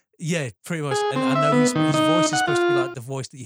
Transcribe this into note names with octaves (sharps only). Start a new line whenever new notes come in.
G#4
C4
E5
B3
D#3
D#4
F#5
F4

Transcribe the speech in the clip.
Yeah, pretty much. And I know he's his voice is supposed to be like the voice that you